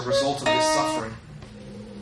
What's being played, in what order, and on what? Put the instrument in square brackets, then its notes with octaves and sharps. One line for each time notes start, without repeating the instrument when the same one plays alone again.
[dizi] C#5
[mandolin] D#4 [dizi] D#5